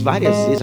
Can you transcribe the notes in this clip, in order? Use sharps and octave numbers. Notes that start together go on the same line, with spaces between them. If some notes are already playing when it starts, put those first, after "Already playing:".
G#3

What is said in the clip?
várias vezes,